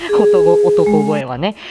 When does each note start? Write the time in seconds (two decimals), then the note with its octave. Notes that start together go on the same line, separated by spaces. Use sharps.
0.09 G#4
0.86 G#3